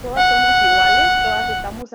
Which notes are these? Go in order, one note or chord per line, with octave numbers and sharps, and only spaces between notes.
F#5